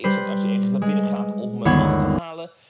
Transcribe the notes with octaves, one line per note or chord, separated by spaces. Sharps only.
G3 B4 C5
G#3
G1 D#2 B3 C#5 F#5 G#6